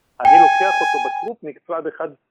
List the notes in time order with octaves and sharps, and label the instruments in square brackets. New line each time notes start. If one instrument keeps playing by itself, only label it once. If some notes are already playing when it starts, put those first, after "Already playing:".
[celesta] G5 [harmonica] G#5